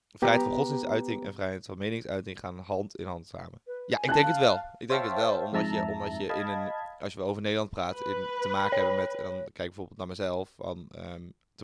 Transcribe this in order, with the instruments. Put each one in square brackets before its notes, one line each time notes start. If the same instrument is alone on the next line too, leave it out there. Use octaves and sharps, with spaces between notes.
[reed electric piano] B3 G4 B4 A#5
[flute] B4
G#5
[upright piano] A5 F#6
[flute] F5
[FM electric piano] C5 C#5 E5 F5 G5 A5
F2 G#2 E5 A5 A#5
D#5 F5 A5 B5 G#6
[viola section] B4
[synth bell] C#5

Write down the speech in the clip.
Vrijheid van godsdienstuiting en vrijheid van meningsuiting gaan hand in hand samen. Ja, ik denk het wel. Ik denk het wel, omdat je, omdat je in een, als we over Nederland praten, in, te maken hebben met, en dan kijk ik bijvoorbeeld naar mezelf, van, ehm, te